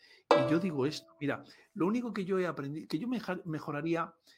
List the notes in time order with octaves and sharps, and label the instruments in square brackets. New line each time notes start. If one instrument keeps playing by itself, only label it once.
[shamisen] E4 D5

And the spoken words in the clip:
Y yo digo esto, mira, lo único que yo he aprendido, que yo mejoraría